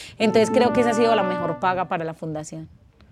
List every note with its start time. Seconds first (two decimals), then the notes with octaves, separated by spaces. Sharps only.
0.21 B2 B3 A4
0.29 G3
0.35 A2 A3
0.50 A2 A3
0.64 B2 B3 D4
1.64 C3 C4